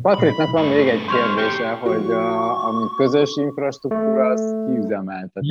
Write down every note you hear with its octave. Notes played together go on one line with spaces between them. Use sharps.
B5
G2 A3
G#3 C4 C5 C#5 F6
A#2 G4 G5 C6 C#6
F3 F#4 C#6
A3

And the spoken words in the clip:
Patriknak van még egy kérdése, hogy a, ami közös infrastruktúra, az kiüzemelteti.